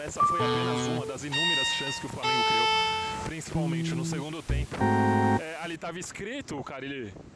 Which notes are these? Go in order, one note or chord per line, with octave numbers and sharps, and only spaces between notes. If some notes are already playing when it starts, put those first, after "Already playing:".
D6
B2 A4
A#5
A4
E3
B1
G#2 A3 C4 F#4 G5 A#5